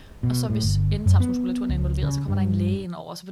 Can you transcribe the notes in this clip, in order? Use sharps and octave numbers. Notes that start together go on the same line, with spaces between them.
B2
A2
G1
F#2
B3
C#2
C#3
G2